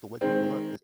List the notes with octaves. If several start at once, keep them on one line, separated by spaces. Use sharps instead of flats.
D#3 G#3 C4